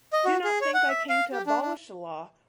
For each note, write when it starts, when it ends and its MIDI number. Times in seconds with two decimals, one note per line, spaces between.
0.13 0.25 75
0.25 0.37 66
0.44 0.59 68
0.61 0.71 73
0.74 0.88 78
0.88 1.02 76
1.09 1.25 77
1.33 1.42 67
1.47 1.61 62
1.61 1.73 62